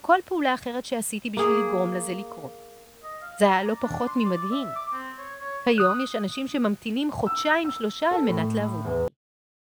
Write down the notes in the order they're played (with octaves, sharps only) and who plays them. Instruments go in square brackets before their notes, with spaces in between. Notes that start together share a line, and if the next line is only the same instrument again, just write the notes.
[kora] A#3 G#4
[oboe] D#5
F5
A#5
D5
D4
C6
D5
E5
D6
C4
C#5
C#5
[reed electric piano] D#6 F#6
[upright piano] E6
E6
A4
A2
E2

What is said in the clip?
כל פעולה אחרת שעשיתי בשביל לגרום לזה לקרות. זה היה לא פחות ממדהים. כיום יש אנשים שממתינים חודשיים-שלושה על מנת לעבוד איתי.